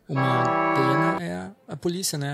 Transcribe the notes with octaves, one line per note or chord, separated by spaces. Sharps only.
E3 G3 E4 C#5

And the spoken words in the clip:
Uma pena é a, a, polícia, né?